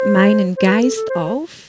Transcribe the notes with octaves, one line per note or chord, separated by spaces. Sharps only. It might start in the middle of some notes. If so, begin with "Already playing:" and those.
Already playing: C5
C5
B4
A4
A4
C5
C5